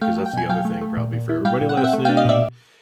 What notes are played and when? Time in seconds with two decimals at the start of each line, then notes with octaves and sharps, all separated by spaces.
0.01 A3 F5 G5
0.18 F#3
0.26 G5
0.33 B2 G#5
0.49 F#3 F5 G5
0.65 A3
0.81 A3
0.97 A#2
1.13 A#2
1.29 E4
1.45 G3 F5 G5
1.61 A#2
1.69 F#5
1.77 C4 G5
1.84 E5 F#5
1.93 A3
2.05 F5 G5
2.09 D4
2.17 D#5 F5
2.25 A#2 D5 E5